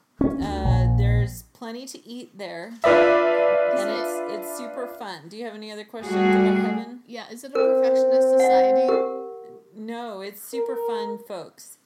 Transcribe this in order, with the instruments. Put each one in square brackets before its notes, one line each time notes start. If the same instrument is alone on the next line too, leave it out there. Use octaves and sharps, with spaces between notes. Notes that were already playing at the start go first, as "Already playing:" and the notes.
[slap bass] C#4
D2
A#1
[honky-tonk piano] D4 F4 B4 D5 E5
[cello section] G3 A3 F#4 G#4
[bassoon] C4 [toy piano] A#4
[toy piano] F#5
G4 A#4
[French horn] A#4